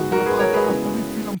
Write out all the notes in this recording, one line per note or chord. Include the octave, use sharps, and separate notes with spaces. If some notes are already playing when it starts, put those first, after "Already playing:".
Already playing: G#2 D#3 F#3 B3 F#4 G#4
F#4 A#4
G#4 B4
A#4 C#5
G#4 B4
C#3 E3 G#3 B3